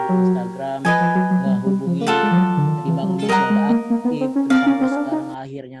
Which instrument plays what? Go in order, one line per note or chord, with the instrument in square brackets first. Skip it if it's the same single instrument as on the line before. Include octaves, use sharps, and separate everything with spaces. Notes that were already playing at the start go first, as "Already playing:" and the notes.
Already playing: [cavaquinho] G4 A#4 C#5
[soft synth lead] F#3
[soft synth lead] F3 [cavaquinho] B4 D#5 G#5
[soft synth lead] F3
F#3
F#3
G3
G3
F3
A#3
[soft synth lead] A3 [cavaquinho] F4 A4 D5 F#5
[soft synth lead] G#3
F3
F#3
D3
D#3
E3
G3
F#3
G#3
[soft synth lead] G3 [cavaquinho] A#4 D#5 F#5 A#5
[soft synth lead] G#3
A#3
A#3
B3
C4
C#4
[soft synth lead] C4 [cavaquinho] A#4 D5 F5
[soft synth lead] C#4
C4
C#4
D4
D#4